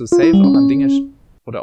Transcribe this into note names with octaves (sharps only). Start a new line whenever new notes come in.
F4
E4
G3
C#4
C#4